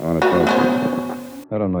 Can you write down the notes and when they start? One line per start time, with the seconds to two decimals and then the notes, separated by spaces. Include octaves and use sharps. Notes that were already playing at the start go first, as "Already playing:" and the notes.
0.22 A3 F#4
0.47 B3 C#4 C5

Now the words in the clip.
I want to talk to you. I don't know.